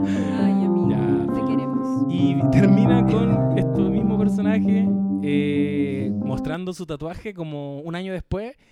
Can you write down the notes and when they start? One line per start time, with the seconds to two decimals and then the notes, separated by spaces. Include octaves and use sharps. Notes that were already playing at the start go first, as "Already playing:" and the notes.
Already playing: G2
0.16 C4
0.39 G3
0.61 F3
0.83 C#2
1.06 C#3
1.28 C4
1.51 C4
1.73 C4
1.96 C#3
2.18 C#3
2.40 C3
2.63 G3
2.85 C2
3.08 D#3
3.30 C3
3.52 D#3
3.74 C2
3.98 G3
4.19 G3
4.42 G2
4.65 G3
4.87 G3
5.09 G2
5.32 G2
5.54 G2
5.76 G2
5.99 G#2
6.22 C4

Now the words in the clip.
Ay, amigo, Ya, te filo. queremos. Y termina con este mismo personaje eh, mostrando su tatuaje como un año después,